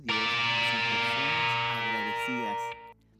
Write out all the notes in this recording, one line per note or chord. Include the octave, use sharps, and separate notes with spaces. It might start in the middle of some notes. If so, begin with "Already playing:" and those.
A#4 D5